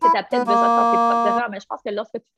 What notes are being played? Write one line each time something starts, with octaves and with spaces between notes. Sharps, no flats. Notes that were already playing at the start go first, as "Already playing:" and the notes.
E4
B3
A#3